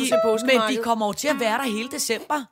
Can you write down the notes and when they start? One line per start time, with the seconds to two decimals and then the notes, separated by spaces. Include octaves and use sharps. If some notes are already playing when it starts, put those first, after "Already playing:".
0.12 E5
1.28 C#4